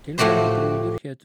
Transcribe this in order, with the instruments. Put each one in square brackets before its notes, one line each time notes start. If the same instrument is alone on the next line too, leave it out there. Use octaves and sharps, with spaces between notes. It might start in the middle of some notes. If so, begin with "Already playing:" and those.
[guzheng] A2 F3 A3 F#4 G4 C5